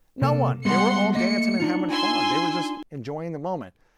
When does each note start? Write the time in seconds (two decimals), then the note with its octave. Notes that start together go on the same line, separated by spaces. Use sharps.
0.22 C3 A#3 A4
0.65 G3 G#3 B3 F#5 C6 C#7
1.15 A3 A#3 D#5 C#7
1.60 D4 D#4 F4
1.91 G#5 C6 E6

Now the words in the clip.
No one. They were all dancing and having fun. They were just enjoying the moment.